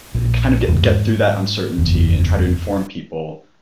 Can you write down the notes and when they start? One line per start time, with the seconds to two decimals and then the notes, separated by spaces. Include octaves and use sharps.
0.15 A#1
0.68 E1 E2 A2 C#3
0.82 G#2
1.78 F#1 E2